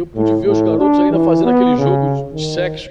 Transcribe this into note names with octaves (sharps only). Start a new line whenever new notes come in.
A2
A2
D4
E3
B3
C#3
D#3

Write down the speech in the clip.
eu pude ver os garotos ainda fazendo aquele jogo de sexo